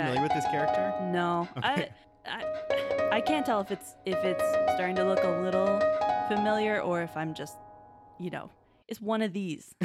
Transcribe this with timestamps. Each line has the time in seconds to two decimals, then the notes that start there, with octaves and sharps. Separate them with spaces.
0.16 G#5
0.30 F#5
0.45 G#5
0.59 D#5
0.68 F#5
0.74 D#5
2.42 D#5
2.70 C#5
2.91 C#5
2.98 D#5
3.27 F#5
4.12 D#5
4.25 C#5
4.39 D#5
4.54 D#5
4.68 F#5
4.96 D#5
5.17 C#5
5.24 D#5
5.52 D#5
5.66 D#5
5.81 D#5
6.01 G#5
6.09 F#5
6.36 G#5